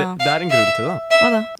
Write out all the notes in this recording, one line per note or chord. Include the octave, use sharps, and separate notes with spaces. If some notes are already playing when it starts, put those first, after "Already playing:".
F5
E5
E5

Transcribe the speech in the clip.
det, det er en grunn til det. Hva da?